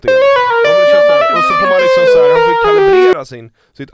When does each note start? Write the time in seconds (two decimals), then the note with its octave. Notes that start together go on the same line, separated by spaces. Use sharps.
0.08 C5
0.22 C#5
0.36 B4
0.50 A#4
0.64 D5
1.21 E5
1.36 D#5
1.50 D5
1.65 C#5
1.79 C5
2.07 B4
2.36 A#4
2.64 G#4
2.78 G4
2.93 F#4